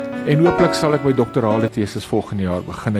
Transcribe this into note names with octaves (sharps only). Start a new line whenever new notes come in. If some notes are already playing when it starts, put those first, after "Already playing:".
Already playing: B3 C#4
B3
C#4
F#4 A#4
C#4 E4
C#4